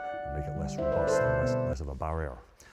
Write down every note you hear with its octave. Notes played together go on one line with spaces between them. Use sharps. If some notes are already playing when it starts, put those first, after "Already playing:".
Already playing: D5 F#5
E4
D3
G3
E4 C5 E5
B4 D5
E4
A4 C5
B2
B3